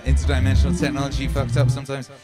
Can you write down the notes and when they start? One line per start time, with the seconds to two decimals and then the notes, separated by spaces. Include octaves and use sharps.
0.07 C#2
0.23 D#1
0.39 G2
0.53 C#2
0.65 F3
0.80 D4
0.97 C#3
1.13 A#1
1.24 E3
1.38 A#2
1.53 B2
1.66 C#3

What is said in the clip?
interdimensional technology fucked up sometimes.